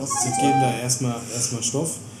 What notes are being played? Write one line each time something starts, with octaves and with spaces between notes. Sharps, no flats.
C#6
G#5
F#5
F5
G5